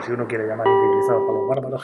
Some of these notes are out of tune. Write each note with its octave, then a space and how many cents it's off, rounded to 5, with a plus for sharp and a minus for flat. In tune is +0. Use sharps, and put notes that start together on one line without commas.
G4 +0 B5 -25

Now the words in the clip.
si uno quiere llamar incivilizados a los bárbaros,